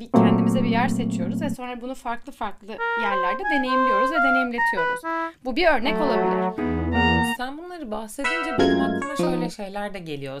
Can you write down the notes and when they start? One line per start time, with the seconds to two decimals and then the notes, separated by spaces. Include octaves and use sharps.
0.14 A#2 F#3 A3 A#3 C4
2.80 A#4
3.11 C5
3.44 G#5
3.67 C5
4.15 F5
4.59 A#5
4.77 B4
5.04 E4
5.84 F#3 A3
6.58 E2 B3 D#4 E4 G#4
6.94 A#3 A#4 F#5 A#5
8.24 B4 E5 F#5 E6 F6 G6
8.58 F#2 G#3 A3 F4 A#4 G#6
9.02 C#5
9.19 F3 D#4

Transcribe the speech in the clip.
bir, kendimize bir yer seçiyoruz ve sonra bunu farklı farklı yerlerde deneyimliyoruz ve deneyimletiyoruz. Bu bir örnek olabilir. Sen bunları bahsedince benim aklıma şöyle şeyler de geliyor.